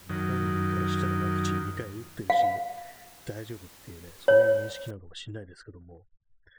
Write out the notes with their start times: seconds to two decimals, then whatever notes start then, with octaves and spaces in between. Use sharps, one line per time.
0.09 F#2 D#3
2.30 F5
4.28 C#5